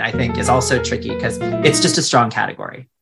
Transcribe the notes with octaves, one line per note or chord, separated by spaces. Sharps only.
E2 B2 F#3 A#3 A#4
A4
G#4
A#4
B4
A#2 F#3 A3 F4
E4
D#4
D#4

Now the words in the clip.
I think is also tricky because it's just a strong category.